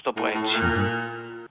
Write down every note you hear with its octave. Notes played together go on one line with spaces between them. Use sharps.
A2
A2
A#2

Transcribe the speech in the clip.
το πω έτσι. Μμμ.